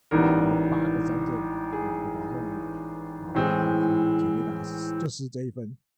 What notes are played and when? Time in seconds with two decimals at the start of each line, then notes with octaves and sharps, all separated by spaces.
0.11 A1 G#2 E3 G3 B3 A#4
1.73 G#4
3.34 A2 E3 G#3 C4